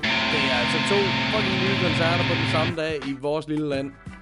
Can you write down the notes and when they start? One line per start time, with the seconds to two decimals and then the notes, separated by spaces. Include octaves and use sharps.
0.04 A2 C3